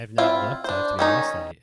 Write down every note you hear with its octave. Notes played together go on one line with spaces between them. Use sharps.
C4 E4 F4 F5
D4 C5
D#3 C#4 D#4